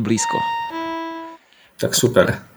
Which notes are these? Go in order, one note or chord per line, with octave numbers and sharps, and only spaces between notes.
A#5
E4